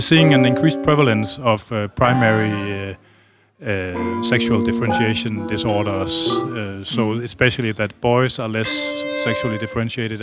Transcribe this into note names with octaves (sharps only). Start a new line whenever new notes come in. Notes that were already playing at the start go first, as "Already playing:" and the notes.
C#4 G4 C#5 D5
A#2 F3 D4 C5 G5 A6
A#2 A#3 B5 C7
F3 G#5 F#6
E3
G7
A#2 G4
D4 C5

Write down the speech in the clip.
seeing an increased prevalence of uh, primary uh, uh, sexual differentiation disorders. Uh, so especially that boys are less sexually differentiated